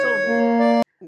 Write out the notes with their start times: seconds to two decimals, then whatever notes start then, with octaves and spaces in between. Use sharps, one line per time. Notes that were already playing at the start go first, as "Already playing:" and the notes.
Already playing: C#5
0.26 A#3
0.59 D5